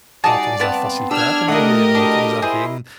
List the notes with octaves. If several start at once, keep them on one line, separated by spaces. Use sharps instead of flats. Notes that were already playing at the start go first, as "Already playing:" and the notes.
G3 D#4 F#4 G#4 D5 A5
G2 B3 C4 F5 A5
D4 G4 E6 F6 G#6
A3 E4 G4 A#4 D#5 F#5
B2 D4
E4 G#4 C5